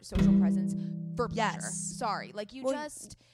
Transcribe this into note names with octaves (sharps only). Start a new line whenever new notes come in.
E3 G3